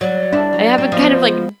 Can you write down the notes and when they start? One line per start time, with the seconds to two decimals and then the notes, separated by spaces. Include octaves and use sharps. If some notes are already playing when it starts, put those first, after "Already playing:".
0.01 F#3 D5
0.33 G3 D4 E4
0.53 F#3 A#5
0.78 C4
0.92 F3 B3 F4 D#5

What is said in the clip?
I have a kind of like